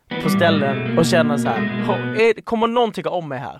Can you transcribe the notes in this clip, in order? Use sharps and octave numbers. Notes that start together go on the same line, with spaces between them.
E3 B3
G3
A2
G3
B2 G#3
A3
B2
A#3
B2
B2
B2 A3
G#3
B2 G#3
A#3
B2 B3